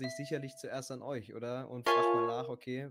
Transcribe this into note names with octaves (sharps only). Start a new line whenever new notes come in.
E5
F4 A#4 C#5 E5 G#5 A5 C#6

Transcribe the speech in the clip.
sich sicherlich zuerst an euch, oder? Und fragt mal nach, okay,